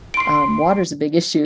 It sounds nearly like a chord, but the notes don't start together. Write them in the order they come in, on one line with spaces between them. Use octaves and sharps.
D7 C6 C7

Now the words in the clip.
um, water's a big issue.